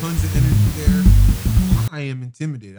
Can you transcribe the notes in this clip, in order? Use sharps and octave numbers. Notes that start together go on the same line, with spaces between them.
F#2
B1
G#2
F2
F#3
G1
F#2
A2
F#3
A2